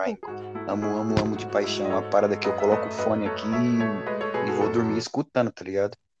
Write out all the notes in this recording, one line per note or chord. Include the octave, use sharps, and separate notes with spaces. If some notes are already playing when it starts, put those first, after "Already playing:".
G#4
G#2 F#4
A3 E4
A2 E4 G#4
E4
A3 F#4
G#2 F#4
F#4
G#3 E4
F#4
D#5
G#2 A4 C#5
G#3
F#2 B4 D#5
E5
A3 B4 D#5
F#2 B4 D#5
A3 A4 C#5
B2 C#5 E5
A3 C#5 E5
G#3 B4 D#5
A4 C#5
B2 G#4 B4
F#4 A4
B4
F#2 F#4 A4
E3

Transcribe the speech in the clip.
R&B. Amo, amo, amo de paixão. A parada que eu coloco o fone aqui e vou dormir escutando, tá ligado?